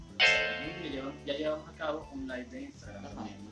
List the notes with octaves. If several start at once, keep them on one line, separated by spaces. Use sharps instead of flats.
A4 C5 C#5 D#5 F5 F#5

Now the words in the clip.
o sea, ya, ya llevamos, ya llevamos a cabo un live de Instagram también, un